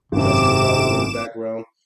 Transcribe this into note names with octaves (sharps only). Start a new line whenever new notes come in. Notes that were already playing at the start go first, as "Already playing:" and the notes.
G#1 F#2 C3 D6 E7